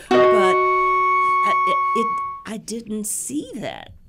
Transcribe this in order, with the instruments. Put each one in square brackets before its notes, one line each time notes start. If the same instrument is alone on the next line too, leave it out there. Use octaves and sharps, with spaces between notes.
[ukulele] F#4 D#5 [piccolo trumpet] C#6